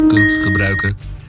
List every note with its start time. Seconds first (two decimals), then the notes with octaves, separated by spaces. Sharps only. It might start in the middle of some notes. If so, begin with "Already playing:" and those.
Already playing: D#4
0.17 A#6